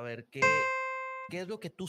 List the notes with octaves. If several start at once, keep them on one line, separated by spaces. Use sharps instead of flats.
C5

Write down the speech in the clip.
ver, ¿qué, ¿qué es lo que tú